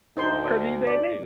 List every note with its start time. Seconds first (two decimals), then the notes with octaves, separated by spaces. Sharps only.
0.17 D2 D#4 C5 C6
0.87 D5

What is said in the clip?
if I 'Cause could he's that put nigga.